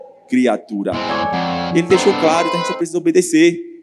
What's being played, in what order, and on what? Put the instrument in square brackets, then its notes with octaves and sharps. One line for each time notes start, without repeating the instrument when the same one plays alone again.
[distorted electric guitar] E2 C4 [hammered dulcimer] G#3
[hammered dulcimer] A4 C#5 G#5 [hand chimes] D5 D6
[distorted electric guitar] F2 [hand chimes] D5 F#5
[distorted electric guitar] B3 D4 [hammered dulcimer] C4 D#4 A4 [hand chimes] E6 C7
[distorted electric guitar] B4 [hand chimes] C6 C7